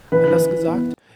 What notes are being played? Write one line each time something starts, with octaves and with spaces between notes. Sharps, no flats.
E3 B4
E3
E4
B3